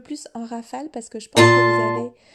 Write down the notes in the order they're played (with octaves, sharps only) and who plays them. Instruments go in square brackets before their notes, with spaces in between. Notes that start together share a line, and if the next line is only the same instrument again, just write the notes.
[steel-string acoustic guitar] A#2 F4 A5